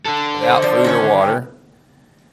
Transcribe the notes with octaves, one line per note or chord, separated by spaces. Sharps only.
D3 A4
C5
F3 D5
D#3 C#4 C#5
G5